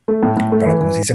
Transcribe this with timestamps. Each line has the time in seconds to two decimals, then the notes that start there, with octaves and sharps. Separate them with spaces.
0.08 A3
0.23 A2
0.37 A2
0.52 A3
0.66 E3
0.81 E3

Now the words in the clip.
para, ¿cómo se dice?